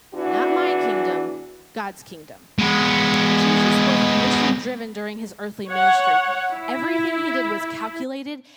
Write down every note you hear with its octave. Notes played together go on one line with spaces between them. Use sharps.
E2 E3 D4 F#4
G#3 B3
C#5 F#5
E4